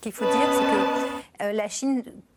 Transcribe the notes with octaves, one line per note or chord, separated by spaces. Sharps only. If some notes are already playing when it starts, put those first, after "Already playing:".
B3 C#4 B4 D#5 A5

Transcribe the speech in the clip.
qu'il faut dire, c'est que euh, la Chine